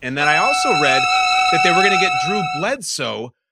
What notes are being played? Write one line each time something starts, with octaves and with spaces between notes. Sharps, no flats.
F#5 E6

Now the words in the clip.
And then I also read that they were going to get Drew Bledsoe,